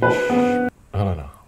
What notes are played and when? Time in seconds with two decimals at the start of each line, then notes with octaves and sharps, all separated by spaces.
0.02 B4
0.30 B3